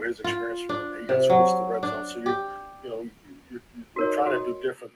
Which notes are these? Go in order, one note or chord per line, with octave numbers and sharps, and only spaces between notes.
F4
D4
C3
F#3
D4
G4
D#4 F#4 A#4 C#5
F#4 D#5